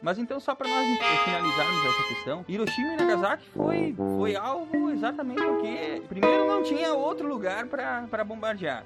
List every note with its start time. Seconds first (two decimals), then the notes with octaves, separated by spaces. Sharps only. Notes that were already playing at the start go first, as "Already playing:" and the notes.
0.64 A4
1.00 A#3 G#4 D#6
1.44 G#4 C6
2.67 A5
2.99 F4
3.55 G#1
3.98 G2
4.74 D4
5.37 E4 G#4
6.23 D#4 B4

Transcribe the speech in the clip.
Mas então, só para nós eh, finalizarmos essa questão, Hiroshima e Nagasaki foi, foi alvo exatamente porque, primeiro, não tinha outro lugar para bombardear.